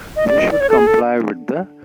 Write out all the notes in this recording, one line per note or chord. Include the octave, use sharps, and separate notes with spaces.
D#5
D5
D#5
D5
C#5
A4
G#4
A4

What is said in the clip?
we should comply with the